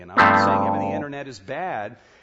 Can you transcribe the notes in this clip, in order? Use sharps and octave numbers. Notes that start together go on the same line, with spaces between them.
G2 F3 A3 B3 C4